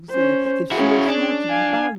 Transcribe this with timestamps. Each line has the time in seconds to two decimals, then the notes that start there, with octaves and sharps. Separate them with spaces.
0.11 C#4 C5
0.72 C#4 E4 F#4 G#4
1.08 D4
1.50 F5 G#5